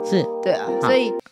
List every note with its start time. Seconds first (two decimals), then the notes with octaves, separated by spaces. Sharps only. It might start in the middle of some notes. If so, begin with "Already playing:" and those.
Already playing: G3 A#3 D#4 G4
0.66 C4 F4 A#4 D5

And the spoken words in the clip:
是，对啊，所以